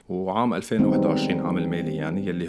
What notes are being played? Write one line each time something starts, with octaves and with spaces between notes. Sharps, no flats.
D#3 G3 G#3 B3 C4 D#4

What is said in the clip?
وعام 2021 عام المالي يعني يلي